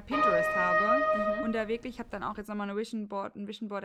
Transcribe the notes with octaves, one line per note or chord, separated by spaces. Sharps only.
D#5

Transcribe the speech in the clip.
Pinterest habe mhm. und da wirklich, ich habe dann auch jetzt nochmal eine Vision Board, ein Vision Board